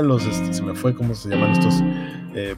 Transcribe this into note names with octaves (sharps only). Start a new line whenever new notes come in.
G2 F3 C4 D#4
D3 F3 C4 G4